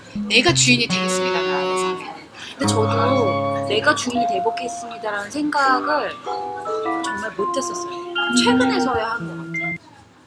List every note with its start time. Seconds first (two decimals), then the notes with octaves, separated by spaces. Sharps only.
0.15 G#3
0.48 C3
0.90 F#3
2.63 G#2 C#3 C#6
4.15 F5
5.65 D4 G4 B4
5.83 D6
6.26 G4 G#4 B4 F#5 G#5
6.65 G#4 A4 D#5 E6
6.85 E4 F5 F#5 B5 D6 B6
7.03 B5 C#6 F#6 A6
7.39 F4 C6
8.15 F6 F7 G7
8.49 A#4 G5
9.20 E3
9.54 C7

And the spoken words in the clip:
내가 주인이 되겠습니다는 아니잖아요. 근데 저도 내가 주인이 돼보겠습니다라는 생각을 정말 못했었어요. 최근에서야 한 것 같아요.